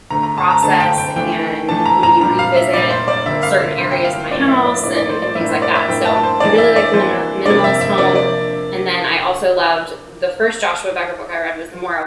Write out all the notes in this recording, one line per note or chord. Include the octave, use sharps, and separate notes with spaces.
D3 A3 D4 A#5
A#5
A5
A#5
D3 A3 D4 A5
G5
G5
E3 A3 D4 G5
E3 A3 D4 A5
A#5
A#5
A#2 G3 D4 A#5
F5
E5
A#2 G3 D4 D5
C5
D5
D3 G3 A#3 E5
F5
E5
D3 G3 A#3 C5
G5
F5
A2 F3 A#3 D4 D5
E5
D5
A2 F3 A#3 D4 D5
D5
C5
D5
A2 G3 A#3 D4 E5
C5
D5
E5
A2 G3 A#3 D4 G5
A5
C5
E3 A#3 D4 D5
E5
D5
E3 A#3 D4 C5
C3 F3 A#3 D4 D5
E5
E5
C3 F3 A#3 D4 D5
D5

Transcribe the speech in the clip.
process and maybe revisit certain areas of my house and, and things like that. So I really like the Minim- minimalist home. And then I also loved the first Joshua Becker book I read was The More